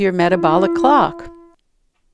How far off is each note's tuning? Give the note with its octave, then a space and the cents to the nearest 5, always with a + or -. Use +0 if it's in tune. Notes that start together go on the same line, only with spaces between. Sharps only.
E4 +45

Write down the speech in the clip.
your metabolic clock.